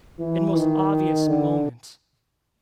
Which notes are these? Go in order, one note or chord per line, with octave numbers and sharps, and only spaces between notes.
E3
D#3
D3